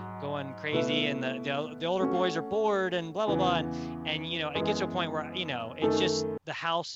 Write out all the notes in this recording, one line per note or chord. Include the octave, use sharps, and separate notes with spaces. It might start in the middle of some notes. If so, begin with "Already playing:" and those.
Already playing: G#2 F#3
B2 A3 E4 B4 E5
A3 C#4 F#4
E2 C#3 E3 B3
F#2 E3 G#3 B3
F#2 D#3 A3 D#4 A4